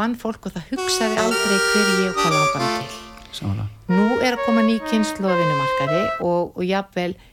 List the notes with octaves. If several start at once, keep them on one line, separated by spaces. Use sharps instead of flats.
F#4
F#3 A4 E5
G4 A#4 F6
D4 G4 D#6
C#5 D6
A3 F4
A#4
C#5
D#4
C5
E5